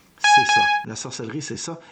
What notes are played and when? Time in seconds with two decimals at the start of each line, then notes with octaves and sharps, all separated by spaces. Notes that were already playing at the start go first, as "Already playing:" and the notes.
0.24 G#5
0.49 G#5